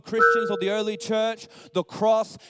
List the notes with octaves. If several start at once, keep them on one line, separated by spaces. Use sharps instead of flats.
A#4 E6 F#6 G6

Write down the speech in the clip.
Christians or the early church. The cross